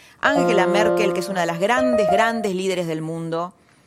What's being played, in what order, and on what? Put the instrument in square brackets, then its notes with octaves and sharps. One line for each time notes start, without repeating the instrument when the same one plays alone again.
[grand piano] D#5
[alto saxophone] F3 [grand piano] F5
[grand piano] D5
D#5
D#5
F5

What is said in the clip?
Angela Merkel, que es una de las grandes, grandes líderes del mundo,